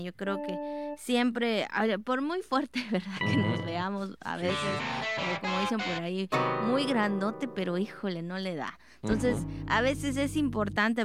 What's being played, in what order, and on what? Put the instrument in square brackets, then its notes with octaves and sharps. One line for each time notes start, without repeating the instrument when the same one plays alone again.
[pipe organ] D4 D5 A5
[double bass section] G#2 B2 E3 [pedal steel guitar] B5
[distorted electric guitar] D3
D#2 C3
A3
E3 G3
G#4 C5
C5 F#5
[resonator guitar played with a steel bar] C3 D#3 F#3 G3 B3
[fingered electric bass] G1 D#3 C#4